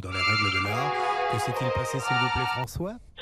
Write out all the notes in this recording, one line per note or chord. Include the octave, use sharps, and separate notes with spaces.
D6 E6 F6 C7 D7
F#4 G#4 B4 F5 G#5
A#4 C5 D#5
F#5 A5 A#5 D6 F6